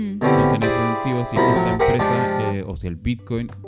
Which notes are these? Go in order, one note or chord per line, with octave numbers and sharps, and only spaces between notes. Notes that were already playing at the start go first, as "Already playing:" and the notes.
B2 D3 C4 C#4 E4 G4
E4 G4 G#4 C5 D5 D6
C2 B2 F3 E4 A#5 B5
A2 F3 F#3
G4 G#4 A#4 C5 E5 F#5
F3 G#3 D4 F4 G4